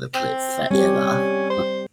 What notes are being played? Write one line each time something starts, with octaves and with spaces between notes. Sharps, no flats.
C4
G3 C4 C#4 G4
C5